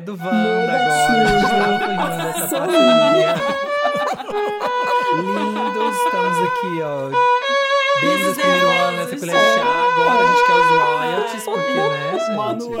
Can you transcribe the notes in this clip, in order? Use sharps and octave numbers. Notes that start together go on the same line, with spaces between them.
F#5
E5
C#5
D5
G#4
B4
B4
B4
B4
C#5
C#5
C#5
B4
C#5
E5